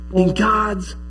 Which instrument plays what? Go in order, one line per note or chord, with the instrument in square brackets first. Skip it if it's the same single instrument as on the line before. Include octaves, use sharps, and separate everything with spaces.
[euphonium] F#3